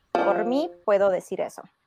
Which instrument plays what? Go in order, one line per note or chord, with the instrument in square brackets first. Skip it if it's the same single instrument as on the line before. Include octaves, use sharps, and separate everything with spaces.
[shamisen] F3